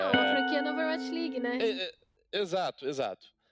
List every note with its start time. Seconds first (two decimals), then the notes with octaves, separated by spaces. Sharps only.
0.14 C4 A4 A#4 F#5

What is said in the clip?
Não, uma franquia na Overwatch League, né? É, é, exato, exato.